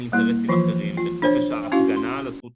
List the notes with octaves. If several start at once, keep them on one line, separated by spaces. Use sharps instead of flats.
G3 A#3 E4
E3 F3 F4
F4
D4 C5 C#5
C#4 E4 F#4 F5
C6